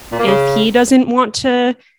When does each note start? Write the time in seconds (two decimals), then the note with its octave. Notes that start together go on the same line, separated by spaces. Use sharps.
0.12 A#2
0.19 A#3
0.26 C#3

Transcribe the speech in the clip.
If he doesn't want to,